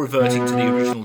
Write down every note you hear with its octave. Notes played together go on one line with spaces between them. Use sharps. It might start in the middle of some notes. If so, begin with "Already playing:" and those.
B2 B3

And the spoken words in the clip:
reverting to the original